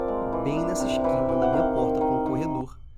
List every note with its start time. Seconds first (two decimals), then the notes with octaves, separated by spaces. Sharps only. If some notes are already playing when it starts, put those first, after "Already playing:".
Already playing: F3 C4 A#4 D5
0.08 G#3
0.32 E3
0.56 D4
0.80 C3
1.04 E3 E5
1.29 E3 G5
1.42 F#5
1.53 D#3 F5
1.78 D#3
2.01 D#3
2.26 D#3